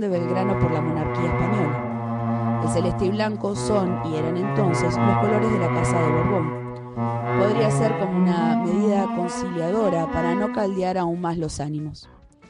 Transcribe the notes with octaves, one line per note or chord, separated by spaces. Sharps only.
B2
B2
A#2
B2
A#2
B2
C#3
B2
A#2
B2
A#2
B2
C#3
E3
F#3
A#3
G#3
A#3
B3
B3
C#4
B3